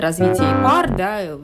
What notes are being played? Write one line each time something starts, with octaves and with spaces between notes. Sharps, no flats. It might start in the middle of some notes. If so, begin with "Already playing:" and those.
A2 F#3
G2 C4
F#1